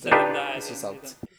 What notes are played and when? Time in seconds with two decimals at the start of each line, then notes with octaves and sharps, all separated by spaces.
0.12 D4 D#4 F4 G4 B4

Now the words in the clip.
selv om det er Ikke sant.